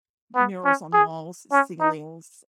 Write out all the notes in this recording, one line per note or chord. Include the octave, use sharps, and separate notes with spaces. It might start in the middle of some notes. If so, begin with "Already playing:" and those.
B3
C#4
G#4
C#4
D#4